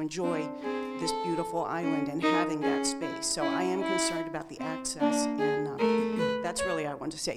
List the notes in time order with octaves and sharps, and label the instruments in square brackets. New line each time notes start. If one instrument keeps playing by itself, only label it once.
[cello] C4 [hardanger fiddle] D4
[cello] C4 [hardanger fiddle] G#4
[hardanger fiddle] A4
[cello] C#4
[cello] D#4 [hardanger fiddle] A#4
[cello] C#4 [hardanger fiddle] G#4
[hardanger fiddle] E4
[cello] C#4 [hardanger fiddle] E4
[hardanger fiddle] E4
[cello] C4
[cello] A#3 [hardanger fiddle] D4
[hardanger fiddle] G#4
[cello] A3 [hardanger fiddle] A#4
[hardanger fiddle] B4
C#5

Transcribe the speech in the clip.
enjoy this beautiful island and having that space. So I am concerned about the access, and um, that's really all I wanted to say.